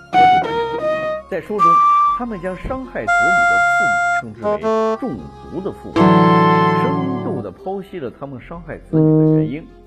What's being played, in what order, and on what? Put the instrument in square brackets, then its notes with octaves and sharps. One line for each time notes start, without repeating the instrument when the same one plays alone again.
[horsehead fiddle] F#5
A#4
D#5
[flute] D6
[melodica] F5
G#3
A3
[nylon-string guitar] A2 D3 F#3 [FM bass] E3 [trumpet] A4 [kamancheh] C6
[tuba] D#3